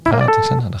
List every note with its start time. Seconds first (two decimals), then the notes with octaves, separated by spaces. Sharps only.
0.06 E4
0.13 A#3
0.21 D5
0.28 A4